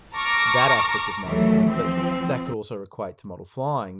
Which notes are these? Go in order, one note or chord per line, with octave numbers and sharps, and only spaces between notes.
A5 A#5 C#6 D6 F6 A#6
D#2 E3 F#3 A3
F3 C4